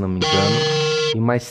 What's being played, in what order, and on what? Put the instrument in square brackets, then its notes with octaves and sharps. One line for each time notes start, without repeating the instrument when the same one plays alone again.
[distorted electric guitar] A#4 G5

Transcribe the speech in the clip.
não me engano, e mais